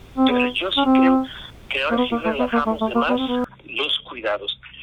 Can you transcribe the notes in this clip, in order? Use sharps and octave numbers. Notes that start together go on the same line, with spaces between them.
C4
B3
C#4
C4
A#3
B3
A#3
A3
B3
A#3
A3
A3
A#3
B3
C4
B3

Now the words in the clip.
pero yo sí creo que ahora sí relajamos de más los cuidados.